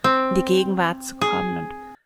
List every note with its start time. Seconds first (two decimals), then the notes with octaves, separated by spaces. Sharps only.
0.04 C4
1.21 G#4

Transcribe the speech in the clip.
in die Gegenwart zu kommen und